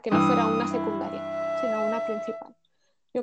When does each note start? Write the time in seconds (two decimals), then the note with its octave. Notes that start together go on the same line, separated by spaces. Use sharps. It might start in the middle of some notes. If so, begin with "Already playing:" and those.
0.11 G2 E3 D#6
0.71 E4
1.08 E5